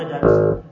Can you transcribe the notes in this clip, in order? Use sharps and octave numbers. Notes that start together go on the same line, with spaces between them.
G#1